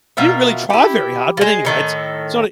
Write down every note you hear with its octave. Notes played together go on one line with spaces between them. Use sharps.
B2 F4 A#4 E5
E4 G4
F3 G#3
A2 D#3 A4